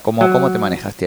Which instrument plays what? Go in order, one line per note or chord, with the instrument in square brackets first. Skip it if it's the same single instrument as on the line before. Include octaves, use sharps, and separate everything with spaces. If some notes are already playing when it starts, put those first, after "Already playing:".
[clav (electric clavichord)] F#3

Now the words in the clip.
¿Cómo, cómo te manejaste